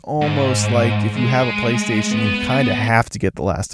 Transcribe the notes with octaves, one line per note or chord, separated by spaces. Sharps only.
G#2
G#3
B3